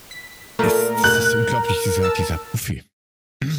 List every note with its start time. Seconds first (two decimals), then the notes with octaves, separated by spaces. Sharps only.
0.11 B6
0.59 A#2 A3 A#4
1.04 F#6
2.02 A5 E6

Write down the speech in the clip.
Es, das ist unglaublich, dieser, dieser